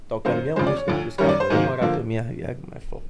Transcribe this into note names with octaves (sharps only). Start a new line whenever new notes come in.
F#2 D#3 F#3 A#3 C5
D2 C#3 F3 G#3 C5
D5
C#5
D2 D3 F3
F#2 D#3 G3 C#5
D5
C5
G#2 D#3 F#3 A#3
D3 F3 A#3